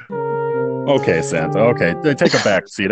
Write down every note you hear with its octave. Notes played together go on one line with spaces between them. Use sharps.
C#3 A#4
C3
C#3 G#4
D3 G4
F3